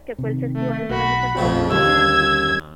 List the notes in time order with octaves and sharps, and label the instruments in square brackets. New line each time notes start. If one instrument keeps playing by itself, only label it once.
[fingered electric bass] C3 D#3
[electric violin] A3
[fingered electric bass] B1 [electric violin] F#4 B5
[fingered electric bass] A#1 [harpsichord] F2 C#3 [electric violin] A3
[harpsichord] D#2 [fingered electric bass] D3 G3 C#4 [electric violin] E6 G#6